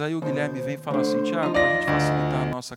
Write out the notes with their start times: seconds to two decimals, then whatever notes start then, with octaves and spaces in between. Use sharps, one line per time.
0.22 D#2 B2 C5
0.91 D2 D3 C5
1.43 F3 D#4
1.54 D#4 F4 D5 D#5 A#6
1.88 D2